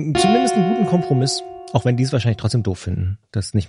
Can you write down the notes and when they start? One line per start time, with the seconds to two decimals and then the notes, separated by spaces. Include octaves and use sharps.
0.15 F4 F#4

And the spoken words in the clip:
zumindest einen guten Kompromiss, auch wenn die es wahrscheinlich trotzdem doof finden, dass es nicht